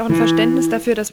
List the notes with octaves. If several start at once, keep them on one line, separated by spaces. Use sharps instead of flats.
E3